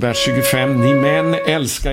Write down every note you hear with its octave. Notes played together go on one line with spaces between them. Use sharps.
C#5
C#5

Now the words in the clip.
vers 25. Ni män älska